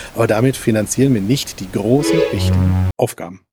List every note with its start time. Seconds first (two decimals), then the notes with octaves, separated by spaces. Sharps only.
1.96 E4 G#4 A4 B4 C#5
2.33 F#2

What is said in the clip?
Aber damit finanzieren wir nicht die großen, wichtigen Aufgaben.